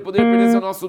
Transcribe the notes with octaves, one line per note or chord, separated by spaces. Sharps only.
A#3